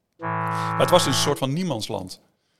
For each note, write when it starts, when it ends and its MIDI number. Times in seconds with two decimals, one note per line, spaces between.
0.21 1.29 45
0.21 1.29 52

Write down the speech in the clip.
Maar het was dus een soort van niemandsland.